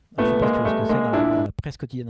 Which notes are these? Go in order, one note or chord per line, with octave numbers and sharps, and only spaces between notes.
A#2 A3 B3
G#3 A#3
G3 A3
G#3 A#3
A#2 D4 E4